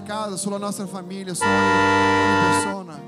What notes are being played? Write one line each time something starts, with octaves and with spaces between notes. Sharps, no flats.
G2 A#4 A5 B5